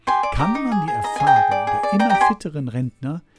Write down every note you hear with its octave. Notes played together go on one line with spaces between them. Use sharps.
G4 G#5 C6
D5
G4 A#5 D6
D#4
G#4
G#4
D#5 A#5
G#4 G#5
G5 A#5
G#4
D5
G#4
D5
D5 G5 A#5
G5 A#5
G4
G#5 C6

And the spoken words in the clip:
Kann man die Erfahrung der immer fitteren Rentner